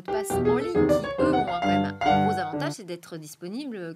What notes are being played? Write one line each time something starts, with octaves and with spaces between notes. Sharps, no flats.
G4
E2 B2 G4
G#4
A4
E2 C3 D#3 G#4
D5
C#5
E2 C3 D#3 C5
F#5
F5
G2 D3 F5
F5
G2 D3 F#5
D3